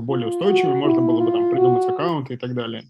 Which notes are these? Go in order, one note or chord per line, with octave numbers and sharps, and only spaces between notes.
F4
F#4
E4
F4
F#4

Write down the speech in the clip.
более устойчивой, можно было бы там придумать аккаунты и так далее.